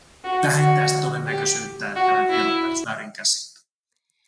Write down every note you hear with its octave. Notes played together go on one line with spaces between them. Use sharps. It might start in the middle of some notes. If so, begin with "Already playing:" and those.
F#4
F#4
G4
F#4
E4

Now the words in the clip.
vähentää sitä todennäköisyyttä, että nämä tiedot pääsevät väärin käsiin.